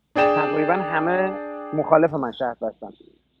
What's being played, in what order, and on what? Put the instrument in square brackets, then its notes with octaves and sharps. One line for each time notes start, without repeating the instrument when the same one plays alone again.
[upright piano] D4 G#4 D5 G5 E7